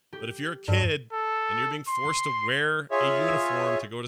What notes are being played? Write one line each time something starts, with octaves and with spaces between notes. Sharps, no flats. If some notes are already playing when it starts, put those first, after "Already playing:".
G4
G2
A4
C6
F4 G#4 C#5 E5